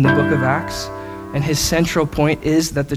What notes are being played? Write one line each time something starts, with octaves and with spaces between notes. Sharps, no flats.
G2 E4 G6